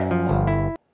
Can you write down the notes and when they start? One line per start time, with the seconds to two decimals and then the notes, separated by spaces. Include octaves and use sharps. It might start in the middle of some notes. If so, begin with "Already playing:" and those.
Already playing: F#2
0.11 F3
0.29 G1
0.47 E4